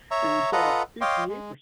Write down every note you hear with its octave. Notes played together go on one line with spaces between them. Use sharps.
C#5 E5 A#5 C#6
F4 A4 B4 D#5 F#5 A#5
C#5 D#5 F5 G5 C6 D6
G#3